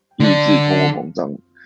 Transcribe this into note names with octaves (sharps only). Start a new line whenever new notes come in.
D3 D4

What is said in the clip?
抑制通货膨胀，